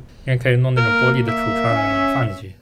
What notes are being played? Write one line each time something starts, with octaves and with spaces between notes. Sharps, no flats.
A#3 A#4
E5
C#4